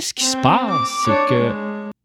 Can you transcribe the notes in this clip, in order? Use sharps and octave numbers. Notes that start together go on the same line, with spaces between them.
C4
D6
D4 C#5
G#3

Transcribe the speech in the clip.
ce qui se passe, c'est que